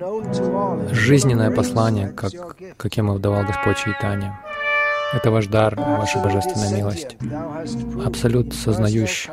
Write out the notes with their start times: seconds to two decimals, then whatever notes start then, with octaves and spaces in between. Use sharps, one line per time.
0.19 C3 F3 F#3 G#3 B3
0.76 G2
1.23 F1 G3 B3
3.27 C#4
4.45 A3 D5
5.77 D4 F#5
7.20 B2 A3 D4
7.65 A#1 C3 A#3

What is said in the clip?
жизненное послание, как, каким давал Господь Чайтанья. Это ваш дар, ваша божественная милость. Абсолют сознающий,